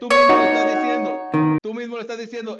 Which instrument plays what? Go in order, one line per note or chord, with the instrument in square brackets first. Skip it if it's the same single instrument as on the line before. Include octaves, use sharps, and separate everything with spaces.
[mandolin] C#5
[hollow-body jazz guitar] D#4 F#4
D#3